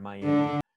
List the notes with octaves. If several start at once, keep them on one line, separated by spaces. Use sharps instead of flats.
D3